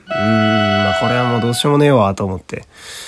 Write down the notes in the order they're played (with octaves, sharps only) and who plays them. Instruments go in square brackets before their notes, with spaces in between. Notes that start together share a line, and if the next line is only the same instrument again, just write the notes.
[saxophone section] E5 [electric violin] F#5 F#6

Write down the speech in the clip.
うん、まあこれはもうどうしようもねえわと思って、